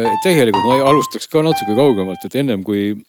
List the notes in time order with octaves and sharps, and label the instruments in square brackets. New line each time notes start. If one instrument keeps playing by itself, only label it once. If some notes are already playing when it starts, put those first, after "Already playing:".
[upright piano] A5
A#5
B5
C6
G5